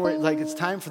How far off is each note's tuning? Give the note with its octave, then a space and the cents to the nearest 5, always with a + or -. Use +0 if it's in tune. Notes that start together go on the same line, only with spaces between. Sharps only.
D#4 -15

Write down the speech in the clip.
we're like, it's time for